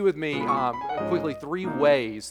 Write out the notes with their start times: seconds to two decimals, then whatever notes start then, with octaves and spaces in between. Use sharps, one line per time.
0.32 B2 G#3 B3 F4
0.41 B5
0.48 C#6
0.57 B5
0.73 B5
0.81 G#5
0.89 F#5
0.97 G#2 F3 G#3 C#4 D#5
1.63 B2 A#3 D#4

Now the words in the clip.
with me um, quickly three ways